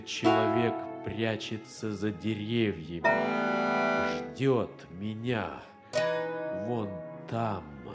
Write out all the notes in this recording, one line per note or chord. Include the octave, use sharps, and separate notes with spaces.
E4 F#4 F5 G#5
E3 G3 A3 B3 F4 E5 A#5
E3 D#4 B4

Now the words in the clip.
человек прячется за деревьями, ждет меня вон там?